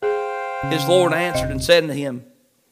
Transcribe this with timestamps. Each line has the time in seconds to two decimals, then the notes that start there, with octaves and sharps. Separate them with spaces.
0.03 G#4 C5 F5 G5
0.63 C#3
1.35 D#1 C3 D#5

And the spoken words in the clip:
His Lord answered and said unto him,